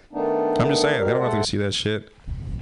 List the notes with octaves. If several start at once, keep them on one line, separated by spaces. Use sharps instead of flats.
D#3 A3 B3 D4 D#4
B2 G3 A#4
G#3 A3 A4 C5 F#5